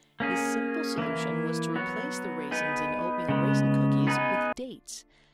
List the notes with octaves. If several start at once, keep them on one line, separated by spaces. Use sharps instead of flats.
A#3 C#4 G#4
E3 A#3 E4
F#3 B3 F#4 C#5
B3 D#4 G#4 B4
C#3 G#3 B3
B3 D#4 G#4 B4